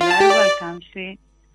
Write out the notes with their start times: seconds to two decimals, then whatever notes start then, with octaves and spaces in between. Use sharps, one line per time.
0.01 F4
0.11 A5
0.20 G4
0.30 D5